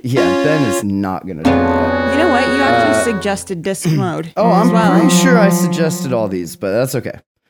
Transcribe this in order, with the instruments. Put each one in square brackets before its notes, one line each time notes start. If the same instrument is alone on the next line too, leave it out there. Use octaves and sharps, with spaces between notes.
[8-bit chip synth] C#4 F4 C#5
[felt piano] F2 [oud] B3 D4 F4 [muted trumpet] F#4 [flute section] G#4 C#5
[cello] F3 F#3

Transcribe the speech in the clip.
Yeah, Ben is not gonna do that. You know what? You actually suggested disc mode. Uh, Oh, I'm well. pretty sure I suggested all these, but that's okay.